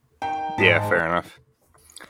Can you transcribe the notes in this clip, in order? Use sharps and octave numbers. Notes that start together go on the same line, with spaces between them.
D#3 G5
G#2 G#3 D5 D#5 A5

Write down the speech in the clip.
Yeah, fair enough.